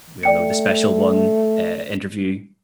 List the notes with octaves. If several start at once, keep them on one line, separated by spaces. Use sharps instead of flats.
A3 D5 G5 C#7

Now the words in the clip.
we all know the special one uh, interview,